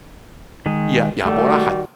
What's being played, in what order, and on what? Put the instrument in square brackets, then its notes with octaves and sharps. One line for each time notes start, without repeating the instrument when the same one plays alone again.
[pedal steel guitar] D#3 G#3
[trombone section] D#3 G3 F#4 [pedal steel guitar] A3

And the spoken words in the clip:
亚亚伯拉罕